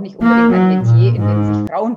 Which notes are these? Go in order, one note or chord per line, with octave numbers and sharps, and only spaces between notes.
A#3
F#3
A#2
G#2